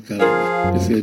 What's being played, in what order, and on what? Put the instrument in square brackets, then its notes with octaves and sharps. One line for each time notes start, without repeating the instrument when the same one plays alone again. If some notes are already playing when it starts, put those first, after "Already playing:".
[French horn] F3 [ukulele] F4 A#4 C#5 [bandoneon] G#4 F5
[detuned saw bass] F#2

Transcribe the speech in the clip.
karamat. De faire